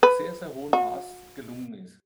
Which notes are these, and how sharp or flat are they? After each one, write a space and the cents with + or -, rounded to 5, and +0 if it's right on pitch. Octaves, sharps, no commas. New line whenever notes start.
B4 +20
F#4 -40